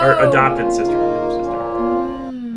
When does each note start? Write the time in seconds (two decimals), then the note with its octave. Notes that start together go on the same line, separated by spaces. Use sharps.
0.21 F2 C#3 A#3 C#4 F4
0.51 F4
0.81 C#3 A#3 D#4
1.11 F4
1.41 A#2 F3 C#4
1.71 F4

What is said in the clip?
Or adopted sister, not half sister. Mm.